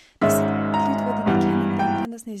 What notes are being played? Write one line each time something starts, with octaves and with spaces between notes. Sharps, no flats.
G#1 G#2 D#3 G#3 C#4 E5
A#5
G2 E3 G3 B3
G5